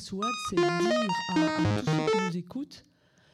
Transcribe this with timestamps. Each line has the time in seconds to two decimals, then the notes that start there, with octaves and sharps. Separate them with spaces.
0.22 D#6
0.57 F4
0.91 D#5
1.09 A#5
1.36 D#4
1.65 G#2
1.87 D#3
2.07 A4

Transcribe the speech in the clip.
Souad, c'est dire à, tous ceux qui nous écoutent